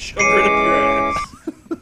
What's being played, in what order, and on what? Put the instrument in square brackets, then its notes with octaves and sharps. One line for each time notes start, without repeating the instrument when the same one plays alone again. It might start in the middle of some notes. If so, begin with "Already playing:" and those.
[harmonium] E3 G#3 C#4 [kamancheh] D6 [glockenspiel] C7 C#7 D#7